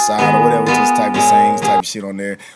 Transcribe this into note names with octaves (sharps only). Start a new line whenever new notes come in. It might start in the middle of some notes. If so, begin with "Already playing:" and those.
Already playing: F4 G#4
D#3 G#3 B3
G#3 B3 F4
A#2 G#3 C#4
F#3 A#3 C#4 G#4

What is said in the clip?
Side or whatever, just type of sayings, type of shit on there.